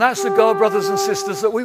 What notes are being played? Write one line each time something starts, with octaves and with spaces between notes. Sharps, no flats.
G4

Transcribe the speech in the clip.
that's the God, brothers and sisters, that we